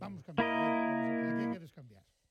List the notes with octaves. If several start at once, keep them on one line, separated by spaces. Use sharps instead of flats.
A#3 E4 A#4 D#5